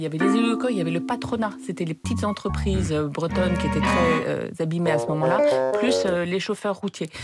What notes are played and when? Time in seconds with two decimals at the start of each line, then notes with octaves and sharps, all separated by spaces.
0.20 C4 E4 F4 A4 D6
2.04 F#2
2.28 C#6
2.49 D2
3.29 D#2 B2 G3 A#3 A#4 C#5
3.83 G#3 B3 C4 F#4 D#5 B5
4.85 A#2
5.06 C#2
5.22 C3
5.38 D4
5.51 C3
5.72 G#3
5.87 F#2
6.03 E2